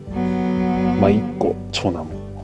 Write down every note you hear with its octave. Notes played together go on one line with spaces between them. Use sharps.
F#3 B3